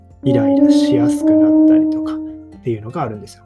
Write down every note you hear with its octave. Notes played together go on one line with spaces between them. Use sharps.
C#4
D4
D#4